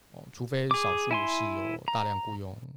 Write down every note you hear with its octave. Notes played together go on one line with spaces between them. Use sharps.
G#4 D6
E4 G#5 C6
A#5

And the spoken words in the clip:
哦，除非少数是有大量雇佣